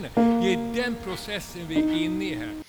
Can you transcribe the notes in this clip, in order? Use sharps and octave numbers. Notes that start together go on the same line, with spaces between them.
A#3
D#4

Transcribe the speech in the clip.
ni? Det är den processen vi är inne i här.